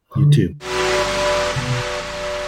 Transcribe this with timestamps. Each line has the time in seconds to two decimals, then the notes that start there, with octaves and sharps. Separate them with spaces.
0.16 C3
0.20 D3
1.56 B2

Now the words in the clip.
You too.